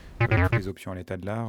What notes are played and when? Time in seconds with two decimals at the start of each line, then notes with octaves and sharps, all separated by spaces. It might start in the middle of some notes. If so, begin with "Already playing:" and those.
0.21 A#2
0.31 A2
0.37 F2
0.42 F#2
0.52 A#2